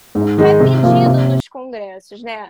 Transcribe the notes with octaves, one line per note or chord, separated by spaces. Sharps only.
G#2
D#3 G#3 D#4
C3
F3 A#3
C3